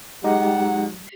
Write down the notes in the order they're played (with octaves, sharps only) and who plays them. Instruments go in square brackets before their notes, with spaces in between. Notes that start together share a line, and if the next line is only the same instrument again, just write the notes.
[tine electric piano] G#3 D#4 G4 [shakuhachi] F#5